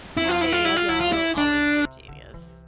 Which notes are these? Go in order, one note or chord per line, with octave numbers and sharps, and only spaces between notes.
E4
F4
E4
F4
E4
F4
E4
F4
E4
D4